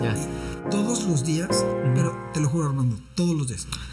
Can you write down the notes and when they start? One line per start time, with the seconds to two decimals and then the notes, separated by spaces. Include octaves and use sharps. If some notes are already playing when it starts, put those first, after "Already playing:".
Already playing: C#3 F3 G#3 A#4
0.64 C#3 F3 G#3
1.50 A#2 G3 C5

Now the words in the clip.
ya. Y todos los días, pero te lo juro, Armando, todos los días.